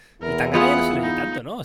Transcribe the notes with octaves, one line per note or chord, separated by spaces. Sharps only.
E2 E4 A#4
B3 F4 G#4 F#5
D#4